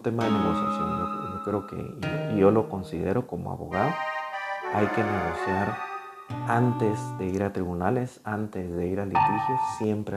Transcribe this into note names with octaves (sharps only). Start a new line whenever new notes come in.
G#3 C#4 D#4 C#5 D#6 E6
D#3
D#5 G5 A#5 C6
D5 G5 B5
D2 F#4 A4
F#3 G#3 F4 G#4 D5 F#5
F#4 A5
G4 D#6
B2 D4
G5 A5 A#5 D6 D#7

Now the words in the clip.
tema de negociación. Yo, creo que, y yo, lo considero como abogado, hay que negociar antes de ir a tribunales, antes de ir a litigios, siempre